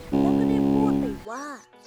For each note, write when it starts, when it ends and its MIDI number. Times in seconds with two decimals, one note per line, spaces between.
0.13 1.17 37